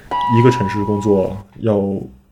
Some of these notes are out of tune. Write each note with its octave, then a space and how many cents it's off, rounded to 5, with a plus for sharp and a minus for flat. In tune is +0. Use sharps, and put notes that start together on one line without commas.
G#5 +0 B5 -25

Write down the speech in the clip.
一个城市工作，要